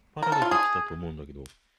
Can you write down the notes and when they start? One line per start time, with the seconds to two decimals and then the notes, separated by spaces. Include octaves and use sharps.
0.23 A#4
0.32 A4
0.42 F4
0.51 G#4